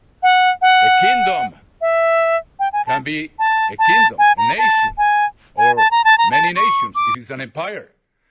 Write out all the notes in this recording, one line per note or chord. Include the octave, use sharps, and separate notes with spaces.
F#5
F#5
E5
G5
G#5
A5
A5
A5
G#5
A#5
A5
G#5
G#5
A5
A#5
A5
A#5
A5
C#6
D6